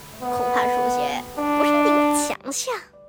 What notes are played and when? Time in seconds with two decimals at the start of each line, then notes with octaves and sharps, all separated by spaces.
0.22 B3
1.38 D4